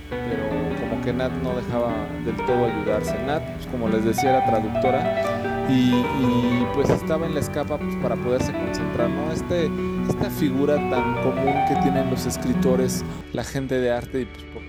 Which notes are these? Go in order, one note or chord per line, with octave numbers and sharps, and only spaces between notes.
B2 B3
E2 C#4
E2 D4
G3 C#4
B2
E2
E2
G3
B2
E2 D4
E2
G3
A#4
B2 G4
E2 A#4
E2 B4
G3 E5
B2
E2
E2
G3
B2
F#5
G3 G5
A#2
A#2
E5
G3 F#5
G3 E5
E5
A#2 D5
A#2 G4
G3
G3
B4
A#2 A#4
A#2 B4
G3 B4
C#5
G2 B4
G2
F#3
D3
G2
G2
F#3
D3
G2
G2 D4
E4
F#3
D4
D3
F#3 E4
B2
B2
F#3
F#3
B2
B2
F#3
F#3
B2 F#4
B2 A#4
F#3 D5
E2 E5
F#5
E2 G5
F#3 F#5
B2 E5
E2
E2
F#3
B2
E2